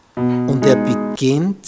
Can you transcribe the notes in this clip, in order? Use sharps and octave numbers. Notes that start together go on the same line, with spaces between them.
B2
G#3 D#4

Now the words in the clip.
Und er beginnt